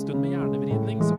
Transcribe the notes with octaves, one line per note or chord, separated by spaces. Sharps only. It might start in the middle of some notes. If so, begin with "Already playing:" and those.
Already playing: C#3 G#3
C#3
G#3
A2
E3 G#3